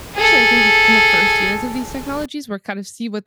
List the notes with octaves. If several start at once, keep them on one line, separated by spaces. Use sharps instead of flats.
G#4 A4